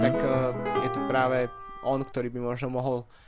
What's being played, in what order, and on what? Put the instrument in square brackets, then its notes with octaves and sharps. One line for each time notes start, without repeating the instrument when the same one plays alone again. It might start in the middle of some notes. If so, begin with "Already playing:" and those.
Already playing: [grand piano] E4
G#3 B3
B2
G#3 B3
G#4
A#2 G4
G#3 C#4
A#2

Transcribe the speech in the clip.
tak eh, je to práve on, ktorý by možno mohol